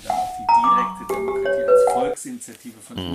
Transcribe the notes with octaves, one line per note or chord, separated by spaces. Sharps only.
F#5
A#5
D6
C#6
G4
G4
C#5
B4
F#5